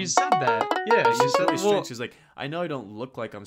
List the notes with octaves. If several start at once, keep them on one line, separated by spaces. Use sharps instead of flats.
F#4
F#4
A#4
G#4
E4
F#4
A#4
A#4
B4
C#5
E4